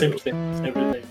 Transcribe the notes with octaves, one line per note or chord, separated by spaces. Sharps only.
E3
G#3 C#4